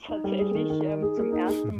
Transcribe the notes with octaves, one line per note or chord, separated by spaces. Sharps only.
D#4
G3
G#4
D#3
D#3
D#4
G#4
A#3
D#4
G#4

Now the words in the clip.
tatsächlich ähm, zum ersten